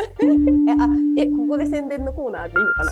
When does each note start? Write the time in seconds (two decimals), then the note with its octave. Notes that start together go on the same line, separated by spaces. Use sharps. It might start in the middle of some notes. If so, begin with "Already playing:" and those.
0.22 D4
2.56 F6